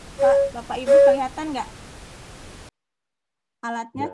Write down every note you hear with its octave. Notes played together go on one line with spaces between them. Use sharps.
C#5
C#5